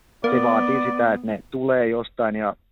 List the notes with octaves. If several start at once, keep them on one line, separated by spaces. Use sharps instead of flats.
A#3 B3 D5